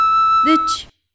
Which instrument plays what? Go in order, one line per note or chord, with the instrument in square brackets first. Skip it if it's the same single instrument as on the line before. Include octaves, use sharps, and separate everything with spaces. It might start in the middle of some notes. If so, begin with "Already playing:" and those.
Already playing: [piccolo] E6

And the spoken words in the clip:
Deci,